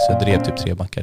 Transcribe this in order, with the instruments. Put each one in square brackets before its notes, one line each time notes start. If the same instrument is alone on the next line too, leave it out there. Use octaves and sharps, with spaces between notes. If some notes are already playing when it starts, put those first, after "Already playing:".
Already playing: [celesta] D5 F5
[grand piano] A#2
C4